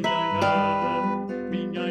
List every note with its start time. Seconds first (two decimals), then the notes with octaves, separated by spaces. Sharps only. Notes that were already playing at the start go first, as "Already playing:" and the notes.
0.04 B4 E5 A#5 F#7
0.42 D5 F5 G5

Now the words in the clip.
iaia, minha